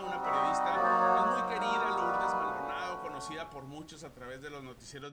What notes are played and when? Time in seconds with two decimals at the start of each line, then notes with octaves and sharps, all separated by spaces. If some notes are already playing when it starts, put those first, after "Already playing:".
Already playing: G3 C4 D#4 F#4
0.24 E5
0.32 D#5
0.74 F#3 A#3 D#4 F#4 D5
0.83 C5
0.88 C#5
1.02 C#5
1.15 C#5
1.30 C5
1.43 C5
1.57 G3 A#3 D#4 F#4 A#4
1.99 B4
2.41 A3 C#4 F#4